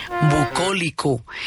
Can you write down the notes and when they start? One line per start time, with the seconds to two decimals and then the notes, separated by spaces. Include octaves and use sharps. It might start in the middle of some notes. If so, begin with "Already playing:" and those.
0.10 A#2 F4
0.27 A2
0.36 A#2
0.51 C3